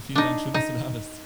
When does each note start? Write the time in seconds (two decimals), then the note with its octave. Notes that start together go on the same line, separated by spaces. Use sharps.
0.15 D4 D#4
0.54 D#4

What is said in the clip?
Vielen Dank, schön, dass du da bist.